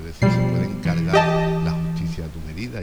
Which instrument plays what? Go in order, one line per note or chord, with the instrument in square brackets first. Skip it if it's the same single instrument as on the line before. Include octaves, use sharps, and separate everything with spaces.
[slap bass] B2 F3 [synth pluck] G3 C7
[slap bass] E3
[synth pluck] G4 D#5 A5